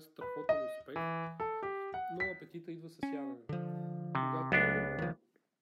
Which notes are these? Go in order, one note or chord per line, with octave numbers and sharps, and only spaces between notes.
B4
D#5
E3
A4
G4
F#5
B6
C#4
D3 F3
C3
C#2 F#3 A3 B3 D4
D#3 F3